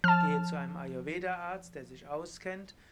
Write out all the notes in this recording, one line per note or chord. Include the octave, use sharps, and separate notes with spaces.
F3 A5 F6